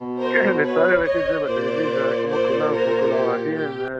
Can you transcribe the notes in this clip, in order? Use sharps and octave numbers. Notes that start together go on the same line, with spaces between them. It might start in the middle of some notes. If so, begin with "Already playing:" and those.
Already playing: B2
A#4 C5
B4 C#5
C#5 D#5
A#2 C5 D5
C5 D5
A#4 C5
G4
G4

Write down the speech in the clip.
כן, לצערי ראיתי את זה בטלוויזיה, כמו כולם, כמו כל האוהדים, אה,